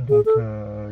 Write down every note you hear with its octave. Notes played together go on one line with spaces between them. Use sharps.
G#4
A4